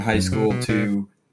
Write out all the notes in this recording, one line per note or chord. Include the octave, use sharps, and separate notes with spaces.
F#2
C3
B2
A#2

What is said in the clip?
high school." to